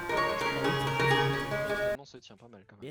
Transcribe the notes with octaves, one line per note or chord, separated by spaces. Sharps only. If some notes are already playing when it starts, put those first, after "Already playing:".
Already playing: F3
G#3 A#4
C#5
G#3
C#4 A#4
C#3 G#4
C#3
A#4
C#3 A#4
G#4
C#3
C#4
G#3
G#3